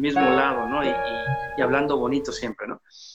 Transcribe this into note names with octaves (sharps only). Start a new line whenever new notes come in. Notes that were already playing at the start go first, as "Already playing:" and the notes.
A4 A#4 C#5 F#5 G#5
G#5
A#4 C#5 D5
A4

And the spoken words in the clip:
mismo lado, ¿no? Y, hablando bonito siempre, ¿no?